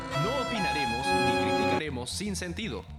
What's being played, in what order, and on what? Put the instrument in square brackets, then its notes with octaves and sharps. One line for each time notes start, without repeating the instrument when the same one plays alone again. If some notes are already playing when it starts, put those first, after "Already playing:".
Already playing: [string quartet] C#3 E3 C4 E4
E5
G#5
C3 F#3 C#4 G#5
G#5